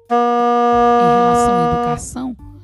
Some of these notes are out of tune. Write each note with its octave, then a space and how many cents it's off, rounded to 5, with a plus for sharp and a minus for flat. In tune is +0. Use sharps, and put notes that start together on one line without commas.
A#3 +45